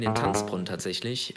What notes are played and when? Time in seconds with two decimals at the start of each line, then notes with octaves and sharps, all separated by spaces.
0.06 A2
0.16 A#2
0.25 G2
0.34 G#2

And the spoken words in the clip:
den Tanzbrunnen tatsächlich.